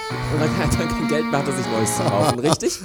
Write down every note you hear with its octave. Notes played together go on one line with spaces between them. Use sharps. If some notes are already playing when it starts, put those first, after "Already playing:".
Already playing: A4
B2
A#3
A#3
A#3
F#3
A#2 G#4
A#2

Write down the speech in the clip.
und dann, dann kein Geld mehr hatte, sich Neues zu kaufen, richtig?